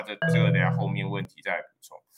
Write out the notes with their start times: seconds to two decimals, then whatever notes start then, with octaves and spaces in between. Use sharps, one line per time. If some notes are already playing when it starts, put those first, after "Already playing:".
0.22 E3
0.28 B2
0.34 D3